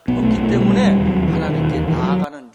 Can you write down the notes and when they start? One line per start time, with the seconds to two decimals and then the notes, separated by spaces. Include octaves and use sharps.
0.08 B1 B3
0.22 B1 A3
0.38 B2 A3
0.53 B2
0.61 G3
0.67 B1
0.83 E1 G3
0.98 D#2
1.05 F#3
1.13 D#2
1.28 E1 E3
1.43 E1
1.50 D#3
1.58 D#2
1.72 D#2 D#3
1.88 E1 E3
2.03 F#3